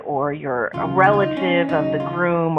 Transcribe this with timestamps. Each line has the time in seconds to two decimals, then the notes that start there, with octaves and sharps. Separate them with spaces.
0.73 D#2 C#3 F#3 F4
1.06 D#4
1.13 F4
1.22 D#4
1.37 C#4
1.68 D#2 C#3 F#3 D#4
2.00 F4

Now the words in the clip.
or you're a relative of the groom